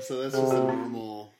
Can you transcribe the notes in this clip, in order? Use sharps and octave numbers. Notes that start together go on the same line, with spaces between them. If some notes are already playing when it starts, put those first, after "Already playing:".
Already playing: C5
C3 G#4
F#4
C4